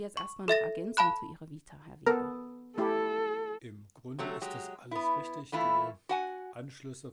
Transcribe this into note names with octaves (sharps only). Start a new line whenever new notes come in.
C#6
A4 E5 A6 A#6
F5 A5 B5 F#6
B3 A4 A#4
A3 E4 G4 A4
C3 F#3 A3
F#3 G#3 G4
B3 E4
E3 A3 E4 F4
F#4 F#5 G#5